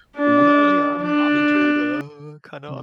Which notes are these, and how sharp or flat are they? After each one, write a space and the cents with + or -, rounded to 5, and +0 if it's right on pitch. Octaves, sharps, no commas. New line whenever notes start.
D4 -20
D4 +10